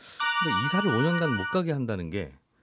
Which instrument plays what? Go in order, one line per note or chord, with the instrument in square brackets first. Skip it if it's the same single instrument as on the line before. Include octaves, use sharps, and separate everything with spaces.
[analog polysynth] A#5 D6 F#6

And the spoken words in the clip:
그러니까 이사를 5년간 못 가게 한다는 게